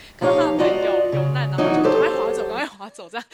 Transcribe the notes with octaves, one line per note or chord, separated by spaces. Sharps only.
F3 D#4 G4 C#5 F5
F4 F#4 D5 D#5
C#3
D2 E3 F#3 D#4 F#4
F#3 G4 A4 C5